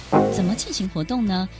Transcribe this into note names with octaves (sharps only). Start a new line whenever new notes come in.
A2 D#3 G#3 A#3 C4 F#4